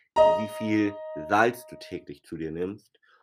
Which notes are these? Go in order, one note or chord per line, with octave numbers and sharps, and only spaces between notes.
D#5 A#5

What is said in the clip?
wie viel Salz du täglich zu dir nimmst